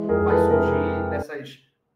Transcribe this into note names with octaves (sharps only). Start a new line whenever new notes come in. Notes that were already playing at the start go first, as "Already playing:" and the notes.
Already playing: E3 G#3
F2 G#4 A#4
E3 A4 B4
C3 G#4 A#4